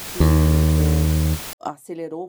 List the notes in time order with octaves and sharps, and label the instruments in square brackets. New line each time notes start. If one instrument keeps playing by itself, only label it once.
[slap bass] D#2